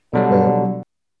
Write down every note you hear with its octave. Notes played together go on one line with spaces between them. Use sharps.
B2 D3 F#3 G3